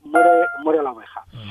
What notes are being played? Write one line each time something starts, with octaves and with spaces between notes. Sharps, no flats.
F5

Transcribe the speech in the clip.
muere, muere la oveja.